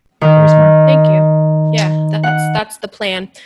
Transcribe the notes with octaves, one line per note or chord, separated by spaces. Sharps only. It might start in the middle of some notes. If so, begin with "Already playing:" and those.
D#3
F#5